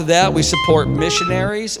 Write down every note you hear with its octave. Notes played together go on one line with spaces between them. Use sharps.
D2
C6
A#1
C2
G#4
E6
B1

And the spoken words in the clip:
of that, we support missionaries,